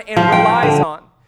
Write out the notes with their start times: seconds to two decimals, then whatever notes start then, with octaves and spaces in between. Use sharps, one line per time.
0.17 F3
0.32 G5
0.63 D3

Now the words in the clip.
and relies on.